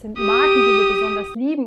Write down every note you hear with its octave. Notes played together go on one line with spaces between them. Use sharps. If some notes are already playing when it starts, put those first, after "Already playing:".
G4 D#6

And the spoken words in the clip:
sind Marken, die wir besonders lieben